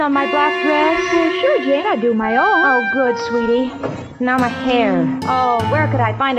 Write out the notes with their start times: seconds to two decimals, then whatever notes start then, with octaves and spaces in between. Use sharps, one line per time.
0.14 F4 F#4
2.24 G5
3.06 A#4
4.38 C4
5.22 A4
5.59 A2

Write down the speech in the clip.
on my black dress? Well, sure, Jane. I do my own. Oh, good, sweetie. Now my hair. Oh, where could I find